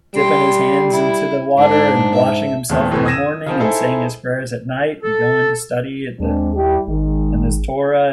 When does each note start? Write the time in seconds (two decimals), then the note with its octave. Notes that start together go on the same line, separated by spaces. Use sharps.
0.14 G3 G5 C6
0.90 E4
1.58 G#2 D4
2.14 E5
2.69 E2 A#2 A3 C4 G5
2.91 F1 A2 E3 C4 A4 E6
3.06 D#6 E6 G#6 A#6 D#7 E7
3.46 C#3 F3 C4
3.59 D#4 E4 G#4 A4 C5
5.03 A4
6.20 D#2 G#3 C4 D4
6.56 G3 E4 G4
6.87 G#1 D#3 G#3